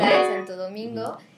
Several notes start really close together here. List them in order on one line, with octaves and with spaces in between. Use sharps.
B5 G#4 D5 F#4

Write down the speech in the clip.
está en Santo Domingo.